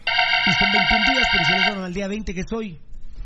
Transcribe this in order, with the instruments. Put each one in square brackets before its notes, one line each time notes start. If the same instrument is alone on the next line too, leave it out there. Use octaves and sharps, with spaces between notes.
[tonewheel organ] F5 F#5 A#5 G6